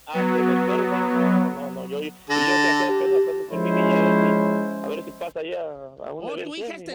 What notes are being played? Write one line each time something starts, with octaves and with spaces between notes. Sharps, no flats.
F#3 B3
D3 A4 A#6
G4
F3 G#3 C#4 E4 C5